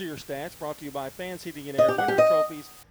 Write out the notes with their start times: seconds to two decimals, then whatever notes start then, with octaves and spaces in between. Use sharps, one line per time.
1.78 D#5
1.88 G4
1.98 F#5
2.08 G4
2.18 D#5